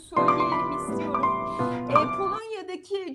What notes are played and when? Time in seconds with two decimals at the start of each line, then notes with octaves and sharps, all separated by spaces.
0.16 C3 F3 B3 D4 F4 C6
0.28 D6
0.40 C6
0.52 B5
0.88 A2 G3 B3
1.14 D6
1.23 C6
1.59 B2 B3 F4
1.96 D6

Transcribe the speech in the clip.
söyleyelim istiyorum. Tabii. Polonya'daki